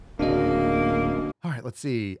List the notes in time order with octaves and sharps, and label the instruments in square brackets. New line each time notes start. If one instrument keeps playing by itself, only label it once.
[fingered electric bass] D1 C#3 [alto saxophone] A#3 [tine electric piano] D4 F#4 D#5